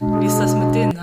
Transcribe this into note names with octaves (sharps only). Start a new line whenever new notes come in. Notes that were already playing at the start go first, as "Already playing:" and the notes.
Already playing: B2 G#3 D4
G#4